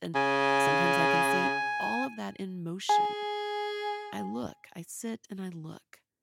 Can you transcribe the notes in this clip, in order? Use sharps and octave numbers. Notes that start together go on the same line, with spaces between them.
C#3 G#5
G#4 G#5